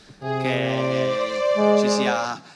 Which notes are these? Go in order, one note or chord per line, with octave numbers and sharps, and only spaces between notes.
C3 G#4
C5 D5
G#3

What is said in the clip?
che ci sia